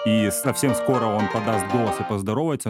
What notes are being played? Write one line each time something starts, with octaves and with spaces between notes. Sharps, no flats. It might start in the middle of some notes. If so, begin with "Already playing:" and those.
Already playing: A#4 D5
A#3
F3
A#3 A#4 D5
D4 G#4 C5
F3 G4 A#4
A#4
F4 G#4
F3
D#4 G4
C4 D4 F4
D#4 G4
F3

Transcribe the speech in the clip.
И совсем скоро он подаст голос и поздоровается.